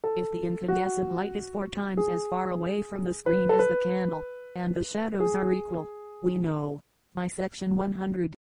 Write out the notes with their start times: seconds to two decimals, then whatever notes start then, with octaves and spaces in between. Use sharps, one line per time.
0.04 A4
0.68 F#4
1.97 G#4
3.26 B4
3.49 A4
3.59 B4
5.20 G#4